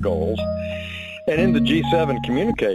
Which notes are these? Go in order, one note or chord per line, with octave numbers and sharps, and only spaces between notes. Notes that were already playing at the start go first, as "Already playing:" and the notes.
Already playing: F2 F3 G#3
D#5
C#2 C#3 A#3
G#5
G#5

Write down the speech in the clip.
goals. And in the G7 communique